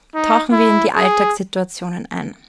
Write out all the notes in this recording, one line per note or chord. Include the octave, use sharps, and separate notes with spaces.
D#4
E4
G#4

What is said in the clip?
tauchen wir in die Alltagssituationen ein.